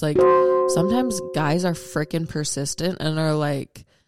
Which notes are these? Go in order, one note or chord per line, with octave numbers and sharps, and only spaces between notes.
F#4 C5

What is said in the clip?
Like sometimes guys are freaking persistent and are like,